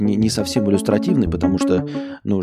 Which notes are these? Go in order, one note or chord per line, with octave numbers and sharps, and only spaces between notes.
B2
E2
C#4
C#4
A3
C#4
A3
E2
C#4
C#4
D3
C#4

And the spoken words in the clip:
не, не совсем иллюстративный, потому что ну,